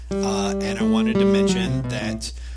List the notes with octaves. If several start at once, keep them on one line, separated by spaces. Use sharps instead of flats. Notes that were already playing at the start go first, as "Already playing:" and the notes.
G3
A3
G3
F#3
C3
B2
A2